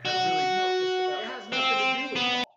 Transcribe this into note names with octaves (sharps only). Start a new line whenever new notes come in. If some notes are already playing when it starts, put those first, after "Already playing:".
F#4
C4
B3